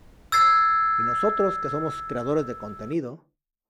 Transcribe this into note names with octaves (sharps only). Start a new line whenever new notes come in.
E6 G#6 A6 C7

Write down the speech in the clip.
Y nosotros, que somos creadores de contenido,